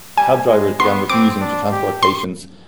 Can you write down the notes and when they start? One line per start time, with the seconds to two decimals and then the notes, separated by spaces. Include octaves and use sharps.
0.17 G3 G#5
0.48 G#3
0.79 B3 C6
1.10 C4 D6
1.41 D4
1.72 G4
2.03 C6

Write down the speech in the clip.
Cab drivers began refusing to transport patients,